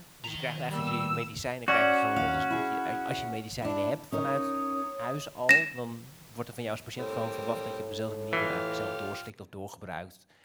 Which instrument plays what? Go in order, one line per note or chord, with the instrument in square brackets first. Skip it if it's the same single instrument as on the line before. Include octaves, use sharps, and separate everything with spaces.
[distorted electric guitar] D#3 A#5
[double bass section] B2 A#3 [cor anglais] G3 [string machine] E6
[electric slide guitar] C#4 F#4 [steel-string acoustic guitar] D5
[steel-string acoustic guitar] D#2 F5
E4 G#4
D4 E4
[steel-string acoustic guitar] C#4 D#4 A#4 [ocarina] C#5 [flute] D#6
[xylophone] A#6 E7
[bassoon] A2 [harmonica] G3 A#3 C4
[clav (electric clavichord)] E3 [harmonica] F4 G4 F6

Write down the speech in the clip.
Dus je krijgt eigenlijk je medicijnen, krijg je gewoon net als moet je, als je medicijnen hebt vanuit huis al, dan wordt er van jou als patiënt gewoon verwacht dat je op dezelfde manier dat eigenlijk zelf doorslikt of doorgebruikt.